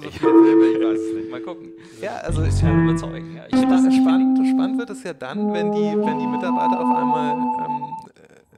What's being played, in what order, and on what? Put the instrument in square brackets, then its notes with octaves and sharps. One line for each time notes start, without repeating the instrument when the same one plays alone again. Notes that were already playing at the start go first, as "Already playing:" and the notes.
[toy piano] E4 A4
[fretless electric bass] F#1
E3
[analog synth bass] C4
[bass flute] G#3
[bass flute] B3 [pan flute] A5